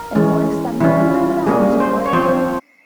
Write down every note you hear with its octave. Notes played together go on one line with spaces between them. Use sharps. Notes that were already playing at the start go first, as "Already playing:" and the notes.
Already playing: A#4
E3 G#3 C#4
E3 G3 C#4 E4
F4
G3 A#3 C#4 G#4
C5
C#5
F3 C4 C5